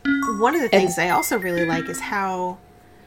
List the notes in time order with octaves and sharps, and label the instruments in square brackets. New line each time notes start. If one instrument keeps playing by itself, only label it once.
[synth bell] C#4
C#6
C#7
G5
C7
A#6
E4
C4